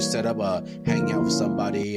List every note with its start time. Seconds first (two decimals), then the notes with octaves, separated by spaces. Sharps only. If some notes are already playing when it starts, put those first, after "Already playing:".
Already playing: E3 G3 A#3 C#5
0.87 D3 F3 A#3 A#4
1.00 F4
1.14 E4
1.21 A#3
1.27 C#4
1.40 A#3
1.57 C#4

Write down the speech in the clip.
set up a hanging out with somebody,